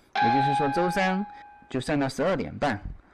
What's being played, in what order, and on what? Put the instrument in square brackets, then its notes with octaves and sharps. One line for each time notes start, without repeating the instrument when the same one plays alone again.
[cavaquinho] G5 G#5